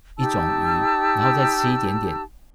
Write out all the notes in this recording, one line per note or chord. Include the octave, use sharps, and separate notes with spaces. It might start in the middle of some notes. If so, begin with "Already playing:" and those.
D#4 G4 A5 E6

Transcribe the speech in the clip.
一种鱼，然后再吃一点点